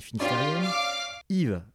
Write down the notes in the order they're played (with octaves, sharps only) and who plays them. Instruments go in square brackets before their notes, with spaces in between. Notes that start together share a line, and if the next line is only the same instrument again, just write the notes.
[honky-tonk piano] C#4 D5 [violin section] F4 G4
[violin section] F5 D6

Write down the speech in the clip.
finistérienne. Yves,